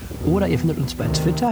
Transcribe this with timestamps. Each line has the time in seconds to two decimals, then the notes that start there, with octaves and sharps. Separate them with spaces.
0.14 E2 B2
1.01 D2 C3 D#3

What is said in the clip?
Oder ihr findet uns bei Twitter.